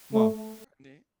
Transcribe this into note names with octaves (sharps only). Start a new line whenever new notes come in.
A3